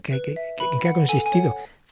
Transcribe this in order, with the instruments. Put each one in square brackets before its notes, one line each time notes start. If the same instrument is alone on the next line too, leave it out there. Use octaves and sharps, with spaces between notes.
[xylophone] B4
E5
B4 B5
F#5
A4 G#5
G#5
C#5 F#5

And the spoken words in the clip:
¿Qué, qué, qué ha consistido?